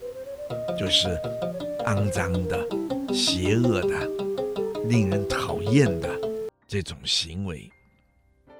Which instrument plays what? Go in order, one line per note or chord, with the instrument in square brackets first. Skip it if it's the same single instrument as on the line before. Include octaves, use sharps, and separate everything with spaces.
[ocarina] B4
C5
C#5
D5
[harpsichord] A#2 [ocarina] D#5
[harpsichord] F3
D4
A#3
A#2
F3
[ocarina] C#5
[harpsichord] D4 [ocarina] D5
[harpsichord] A#3
A#2
[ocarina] C5
[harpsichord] F3 [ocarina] C5
[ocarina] B4
[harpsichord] D4
[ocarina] A#4
[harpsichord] A#3
[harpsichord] G3 [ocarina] E4
[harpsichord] C4 [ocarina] C#4
[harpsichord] G3 [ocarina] B3
[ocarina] C#4 [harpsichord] D#4
[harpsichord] G3 [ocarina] D4
[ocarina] E4
[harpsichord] C4
[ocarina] F4
[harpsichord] G3 [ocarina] G4
[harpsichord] D#4
G3
[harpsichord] C4 [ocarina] G#4
[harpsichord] G3 [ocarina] A4
[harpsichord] D#4 [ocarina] G#4
[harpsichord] A2 [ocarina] G4
[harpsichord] E3
C4
[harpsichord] A3 [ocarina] G#4
[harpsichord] A2
E3
[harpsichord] C4 [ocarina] A4
[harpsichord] A3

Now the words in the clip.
就是肮脏的、邪恶的、令人讨厌的。这种行为，